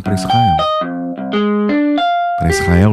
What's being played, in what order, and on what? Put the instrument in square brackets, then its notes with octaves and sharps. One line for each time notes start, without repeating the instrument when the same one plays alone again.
[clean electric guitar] F#2
G5
D#5
F2
C2
G#3
D4
F5
G4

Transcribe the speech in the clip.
para Israel. Para Israel,